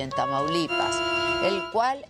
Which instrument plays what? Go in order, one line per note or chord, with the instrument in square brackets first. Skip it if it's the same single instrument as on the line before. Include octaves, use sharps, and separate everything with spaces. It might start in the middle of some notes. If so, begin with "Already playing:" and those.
[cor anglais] C#5
[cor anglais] E4 [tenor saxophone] F4 [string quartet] F6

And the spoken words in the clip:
en Tamaulipas, el cual